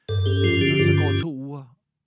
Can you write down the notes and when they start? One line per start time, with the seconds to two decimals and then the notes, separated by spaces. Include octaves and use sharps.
0.09 G2 A4
0.26 C#4 G4
0.43 F3 F4
0.61 D3 G4
0.79 G2 F4
0.97 C#4
1.08 F4